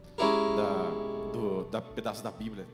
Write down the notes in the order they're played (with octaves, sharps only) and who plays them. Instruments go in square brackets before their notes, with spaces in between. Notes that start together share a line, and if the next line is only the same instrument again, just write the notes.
[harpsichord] G#3 C#4 E4 G4 A#4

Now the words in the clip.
da, do da pedaço da Bíblia.